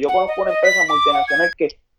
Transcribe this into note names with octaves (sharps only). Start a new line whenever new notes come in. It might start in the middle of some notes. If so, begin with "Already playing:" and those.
F#5
D#5
D#5
B6
D6
F#5
G#6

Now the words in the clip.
Yo conozco una empresa multinacional que,